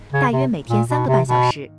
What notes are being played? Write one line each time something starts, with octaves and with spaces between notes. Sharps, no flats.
C#3
C3
A#2
B2
C3
B2